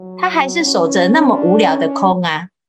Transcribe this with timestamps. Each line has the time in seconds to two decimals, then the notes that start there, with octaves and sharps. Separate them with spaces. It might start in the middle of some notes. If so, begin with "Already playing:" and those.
Already playing: F#3
0.61 C#4
1.30 D4
1.65 C#4